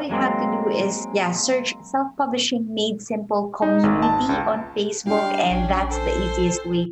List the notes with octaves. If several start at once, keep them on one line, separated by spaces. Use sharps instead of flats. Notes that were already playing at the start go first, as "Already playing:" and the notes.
F#3 G#3 A#3 C4
D#4
G#1
A5
C#2
G3 D4 F5 G5
A#1 C#4 D4 G5 G#5
A4 C5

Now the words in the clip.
you have to do is, yeah, search self-publishing made simple community on Facebook. And that's the easiest way